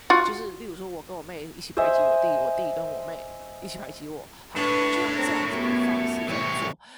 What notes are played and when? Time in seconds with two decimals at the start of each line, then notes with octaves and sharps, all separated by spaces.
0.10 F4 F#4
1.77 C5 D#5 E5 G#5
4.56 A3 D4 B4 C#5
5.15 C4 A#4
5.52 F#2 B3 G4
6.28 A2 C3 E3 G3 C#5